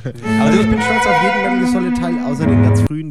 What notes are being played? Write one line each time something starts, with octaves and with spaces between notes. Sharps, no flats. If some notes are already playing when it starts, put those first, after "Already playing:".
A2 A4
B4 F#5
B3
E2 G#2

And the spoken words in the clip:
Aber Also ich bin stolz auf jeden Metal Gear Solid Teil, außer den ganz frühen,